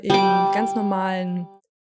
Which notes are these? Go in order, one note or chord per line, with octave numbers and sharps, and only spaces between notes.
G3 D6